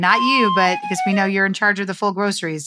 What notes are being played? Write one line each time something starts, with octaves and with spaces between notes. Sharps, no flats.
C6
G#5
G#5
F#5
D#5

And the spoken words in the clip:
Not you, but because we know you're in charge of the full groceries.